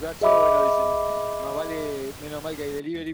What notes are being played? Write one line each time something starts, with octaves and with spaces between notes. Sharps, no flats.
G#4 D#5 E5 B5 D6